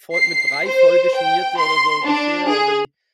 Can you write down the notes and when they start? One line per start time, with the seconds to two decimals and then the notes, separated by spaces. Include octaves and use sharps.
0.15 C7
0.66 C5
1.15 G5
1.59 C6
2.06 D4
2.48 G#4